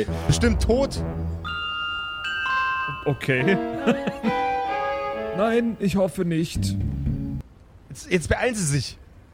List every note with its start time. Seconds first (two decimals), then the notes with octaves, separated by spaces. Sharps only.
0.08 E2
0.41 B1
0.68 F#1
0.96 E2
1.45 D#6 F6 F7
2.24 G6 E7 F#7
2.46 C6 G6
3.37 A#3 E4
3.79 C#4
4.24 B4 G5
4.67 G#4 C#5
5.15 A3
6.55 G2
6.80 C#2
7.06 C#3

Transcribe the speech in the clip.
ey. Bestimmt tot. Okay. Nein, ich hoffe nicht. Jetzt, jetzt beeilen Sie sich.